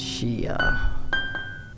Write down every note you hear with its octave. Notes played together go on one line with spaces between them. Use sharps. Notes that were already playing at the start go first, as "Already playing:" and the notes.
Already playing: C3 F#3
F#6
G6
G6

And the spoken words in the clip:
she, uh,